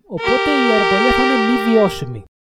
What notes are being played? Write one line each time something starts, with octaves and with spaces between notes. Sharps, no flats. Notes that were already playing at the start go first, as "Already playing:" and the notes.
G4 A#4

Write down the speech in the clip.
Οπότε η αεροπορία θα είναι μη βιώσιμη.